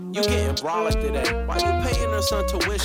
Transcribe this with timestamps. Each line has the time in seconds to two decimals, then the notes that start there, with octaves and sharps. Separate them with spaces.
0.16 G#3
0.74 A3
1.15 A#3
1.56 F4
1.91 C#5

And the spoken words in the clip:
You getting brolic today. Why you paying her son tuition?